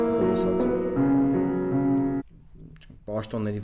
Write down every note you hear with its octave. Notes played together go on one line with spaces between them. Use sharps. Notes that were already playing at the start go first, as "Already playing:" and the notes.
Already playing: A#3 E4
F#3
B3
C#3
F#3
C#3